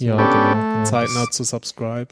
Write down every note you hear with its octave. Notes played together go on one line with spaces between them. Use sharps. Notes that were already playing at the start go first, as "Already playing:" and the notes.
B3 C#4 D4 G4 A4
A3
D6